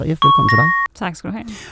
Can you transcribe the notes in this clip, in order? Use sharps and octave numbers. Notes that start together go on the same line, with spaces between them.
C#6
A#6